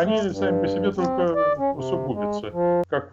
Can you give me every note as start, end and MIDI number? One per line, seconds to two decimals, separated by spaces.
0.04 0.21 57
0.29 0.88 43
0.97 1.22 60
1.35 1.53 74
1.58 1.71 61
1.74 2.06 48
2.13 2.38 56
2.52 2.81 53